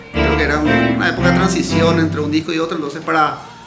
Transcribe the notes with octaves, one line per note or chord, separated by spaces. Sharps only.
D2 D3 F3 A#3 E4
A#2 A3 C4 E4
C2 C3 F3 C4
G1 G2 E3 A#3 E4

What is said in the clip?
creo que era un- una época de transición entre un disco y otro, entonces para,